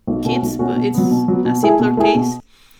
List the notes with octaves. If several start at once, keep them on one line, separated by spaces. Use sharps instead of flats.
B1
B2 A3 C#4 F#4
B1
B2 A3 C#4 F#4
B2
F#3 B3
B2
F#3 B3
B2
A3 E4 G#4
B2
A3 E4 G#4
B2